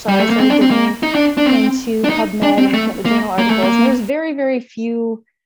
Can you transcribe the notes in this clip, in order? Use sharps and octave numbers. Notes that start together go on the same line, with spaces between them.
G3
A3
A#3
C4
D4
C4
A#3
D#4
D4
D4
C4
D4
D#4
D4
C4
A3
A#3
A#3
A3
A#3